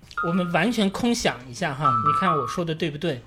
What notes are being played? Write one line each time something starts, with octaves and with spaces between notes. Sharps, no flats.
D#6 F6
D6 E6
D6 E6
C#6 D#6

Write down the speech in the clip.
我们完全空想一下哈，嗯你看我说的对不对？